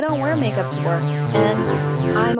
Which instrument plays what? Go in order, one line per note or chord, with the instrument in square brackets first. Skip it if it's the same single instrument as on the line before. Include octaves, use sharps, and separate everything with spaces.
[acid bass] C3
A#2
C3
D3
C3
D3
A#2
[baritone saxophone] A2 [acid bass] C3
[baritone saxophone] F2
[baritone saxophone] G2 [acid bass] D3
[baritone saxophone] F2 [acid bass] C3
[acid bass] D3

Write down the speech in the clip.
don't wear makeup to work and I'm